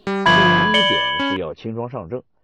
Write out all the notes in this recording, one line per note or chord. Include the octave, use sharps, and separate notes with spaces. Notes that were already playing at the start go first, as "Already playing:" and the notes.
G3
G1 F3 E5 B5 G#6 F#7
D5 C#7 F#7 G7
C#4